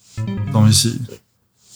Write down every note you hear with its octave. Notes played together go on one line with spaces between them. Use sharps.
A2
G3
G#2
C#3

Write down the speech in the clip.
懂意思，